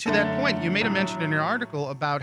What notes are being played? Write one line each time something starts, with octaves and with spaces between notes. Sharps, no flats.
F#2 D3 A3 A4
A2 F#3 A3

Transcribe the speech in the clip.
to that point, you made a mention in your article about